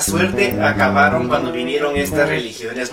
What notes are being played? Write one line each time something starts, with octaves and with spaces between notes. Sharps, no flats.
G2
B2
G#2
G2
B2
E3
F#2
D#3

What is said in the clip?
suerte acabaron cuando vinieron estas religiones